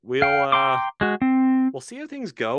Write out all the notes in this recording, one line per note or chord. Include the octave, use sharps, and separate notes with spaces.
F5 G5
G5 A#5 C6 D6
G#3 F#4
C4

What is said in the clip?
We'll uh we'll see how things go.